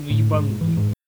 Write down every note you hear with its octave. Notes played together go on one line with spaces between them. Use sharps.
A2
G#2
E3
G#2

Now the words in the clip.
но ебанутые.